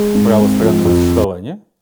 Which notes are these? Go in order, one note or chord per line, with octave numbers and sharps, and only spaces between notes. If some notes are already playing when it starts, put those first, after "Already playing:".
Already playing: G#3
G#2
C4
F3
F2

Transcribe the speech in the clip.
право страны на существование,